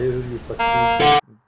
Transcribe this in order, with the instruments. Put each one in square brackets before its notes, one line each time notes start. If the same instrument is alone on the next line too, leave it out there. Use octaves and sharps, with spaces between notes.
[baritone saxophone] A#3
[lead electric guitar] A4 F#5